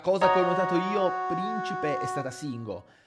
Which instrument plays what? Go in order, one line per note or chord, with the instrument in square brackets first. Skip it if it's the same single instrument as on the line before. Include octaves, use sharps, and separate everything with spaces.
[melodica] F#4 [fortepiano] C#5 D#5 A#5